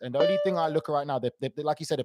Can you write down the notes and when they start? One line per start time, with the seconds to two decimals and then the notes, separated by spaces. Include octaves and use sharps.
0.20 D5